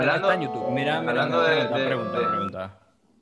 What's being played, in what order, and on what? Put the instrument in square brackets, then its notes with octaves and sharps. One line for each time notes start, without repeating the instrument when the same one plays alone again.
[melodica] A3 B3
[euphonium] B2 [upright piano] C#5
[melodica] A4 E5 E6 [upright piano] D5
[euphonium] F3 [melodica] C#5 E5 D6
[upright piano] E6